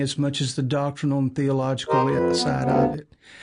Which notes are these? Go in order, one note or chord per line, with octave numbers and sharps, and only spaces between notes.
G4 A#4 C5 D#5
F2 B4
B3
D2 G2 C3 B3